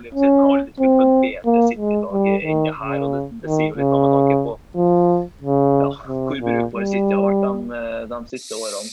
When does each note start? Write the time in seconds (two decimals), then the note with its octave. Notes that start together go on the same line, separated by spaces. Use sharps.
0.15 C#4
0.80 C4
1.46 A#3
1.79 G#3
2.12 G3
2.45 D#3
2.79 C#3
3.44 D#3
3.78 C#3
4.76 F3
5.43 C#3
6.08 C3
6.42 A#2
6.75 G3